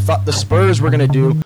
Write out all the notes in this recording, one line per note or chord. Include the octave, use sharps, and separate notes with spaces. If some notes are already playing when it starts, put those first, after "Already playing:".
Already playing: G2
G#2
A2
B2
C3
C#3
D#3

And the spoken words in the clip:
thought the Spurs were going to do